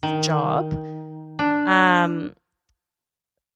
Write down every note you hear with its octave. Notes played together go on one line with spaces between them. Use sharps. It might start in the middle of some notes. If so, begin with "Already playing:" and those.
D#3
D4